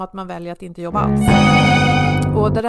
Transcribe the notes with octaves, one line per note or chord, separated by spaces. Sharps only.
C#2
G1 F2 G#3 F#5 G5 D#6